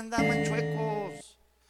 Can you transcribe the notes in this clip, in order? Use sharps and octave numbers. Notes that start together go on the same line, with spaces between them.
D3 D#3 G#3 C#4 F5 A#5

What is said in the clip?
andaban chuecos,